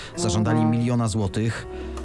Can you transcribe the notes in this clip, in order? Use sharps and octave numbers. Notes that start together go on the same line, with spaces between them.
F3
D#3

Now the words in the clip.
zażądali miliona złotych.